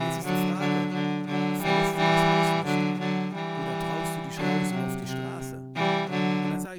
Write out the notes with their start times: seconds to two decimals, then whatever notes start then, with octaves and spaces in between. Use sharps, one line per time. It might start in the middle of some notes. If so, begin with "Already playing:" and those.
Already playing: C3 E3
0.25 D3 F#3
0.59 D3 F#3
0.94 D3
1.28 D3 F#3
1.63 E3 G3
1.97 E3 G3
2.65 D3 F#3
3.00 D3 F#3
3.34 E3 G3
4.37 D3 F#3
4.73 C3
5.07 C3
5.75 E3 G3
6.10 D3 F#3